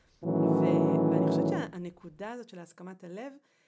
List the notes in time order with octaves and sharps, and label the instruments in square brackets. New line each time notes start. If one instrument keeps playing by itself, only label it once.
[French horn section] A2 D#3 E3 F#3 C#4